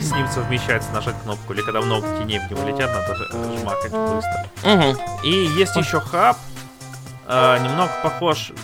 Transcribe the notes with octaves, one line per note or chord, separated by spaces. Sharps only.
G1 B5 G6
D#6
G4
D#4
G5
C#3
D#5
E6
A#2
C#5
A3
F5
F5
G#4
F4
D5
D5
D5
F5
F5
B3 A#4 D#5 E5 G5